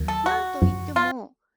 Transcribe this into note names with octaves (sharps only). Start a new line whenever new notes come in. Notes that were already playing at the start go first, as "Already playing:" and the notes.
Already playing: D#2 D#3 F#3 A#3
A4
F#4
F#2 C#3 F3
F4